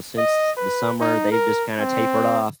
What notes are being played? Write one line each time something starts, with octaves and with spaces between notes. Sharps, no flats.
D#5
B4
D#4
A#4
C4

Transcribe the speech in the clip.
since the summer, they've just kind of tapered off.